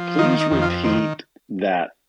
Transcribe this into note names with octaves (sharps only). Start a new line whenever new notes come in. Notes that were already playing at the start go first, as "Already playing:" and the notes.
Already playing: F3
D#3 D#4
D#4
F2
F4
D#3 C5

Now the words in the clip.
Please repeat that